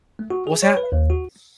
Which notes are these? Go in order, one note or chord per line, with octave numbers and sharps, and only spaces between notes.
A3
F#4
G#4
C#5
B4
D#2
F#4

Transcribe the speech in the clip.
O sea,